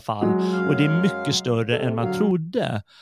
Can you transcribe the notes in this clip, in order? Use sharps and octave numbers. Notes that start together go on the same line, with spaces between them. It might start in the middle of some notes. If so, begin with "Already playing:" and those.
F#3 G#3
F#2 F5
C3 A4
D3 F#3 F5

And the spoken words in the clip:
fall och det är mycket större än man trodde